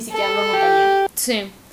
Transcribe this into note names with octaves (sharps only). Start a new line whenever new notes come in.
A4
G4